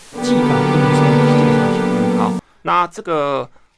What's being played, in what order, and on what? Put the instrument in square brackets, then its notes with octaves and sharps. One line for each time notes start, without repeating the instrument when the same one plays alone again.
[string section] D3 F#3 A#3 B3 G4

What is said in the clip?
技法跟我们稍微介绍一下。嗯，好，那这个